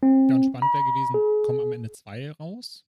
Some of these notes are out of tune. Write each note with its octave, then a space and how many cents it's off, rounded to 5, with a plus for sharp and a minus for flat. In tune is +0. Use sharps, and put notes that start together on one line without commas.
C4 +30
B5 -45
G#4 +35